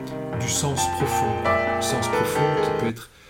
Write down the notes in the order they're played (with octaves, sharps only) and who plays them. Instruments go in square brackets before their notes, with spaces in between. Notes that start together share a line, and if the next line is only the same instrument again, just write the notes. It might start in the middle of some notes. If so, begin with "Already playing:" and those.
Already playing: [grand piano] C3 D#3 G3
D#3
F2
F2
F3 G5 A5
A#2
G5 A5
G#3
A#2 D5 E5
A#2
G#3
A#4
D#3 A4 B4
D#3 G4 A4
G#3 G#4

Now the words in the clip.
du sens profond. Quoi. Le sens profond qui peut être